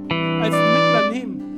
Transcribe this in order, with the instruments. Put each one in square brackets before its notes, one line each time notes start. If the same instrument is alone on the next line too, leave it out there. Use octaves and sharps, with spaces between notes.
[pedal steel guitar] E3
[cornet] D5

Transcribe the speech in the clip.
als Mittler nehmen,